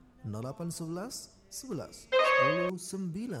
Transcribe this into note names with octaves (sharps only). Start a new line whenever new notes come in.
C5
D#5
C#5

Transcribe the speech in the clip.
0811 11 10